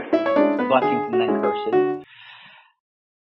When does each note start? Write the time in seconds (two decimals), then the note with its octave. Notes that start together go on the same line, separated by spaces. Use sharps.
0.13 E4 E5
0.26 C#5
0.36 G#3 C#4 D4 E4 D5
0.59 B3 B4
0.82 D3 G#4
1.13 F#4
1.28 G#3 C#4 E4
1.43 G#4
1.73 D3 F#4